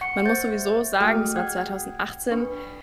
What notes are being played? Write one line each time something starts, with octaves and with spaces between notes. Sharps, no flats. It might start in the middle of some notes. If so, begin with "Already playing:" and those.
F#5 C#6 C#7
C5 E5 C#6 G6 A6
A3 F#4 G#4 G5 D#6 F6
F#5 G5 F#6 G#6
D4 B4 C#6